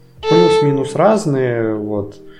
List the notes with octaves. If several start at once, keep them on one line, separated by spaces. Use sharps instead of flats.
A4